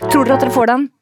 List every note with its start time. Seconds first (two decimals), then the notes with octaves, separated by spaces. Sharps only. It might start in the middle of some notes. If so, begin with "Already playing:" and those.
Already playing: A2 F#3 A3
0.09 A#5
0.31 A2 F#3 A3 G5